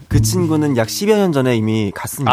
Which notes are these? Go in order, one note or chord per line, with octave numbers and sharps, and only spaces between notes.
A2 D#4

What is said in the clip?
그 친구는 약 10여 년 전에 이미 갔습니다.